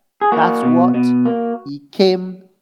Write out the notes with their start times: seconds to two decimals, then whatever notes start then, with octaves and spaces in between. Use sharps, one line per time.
0.21 G#4
0.32 A#3 F#4
0.63 B2
0.94 B2
1.26 A#3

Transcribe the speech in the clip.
That's what He came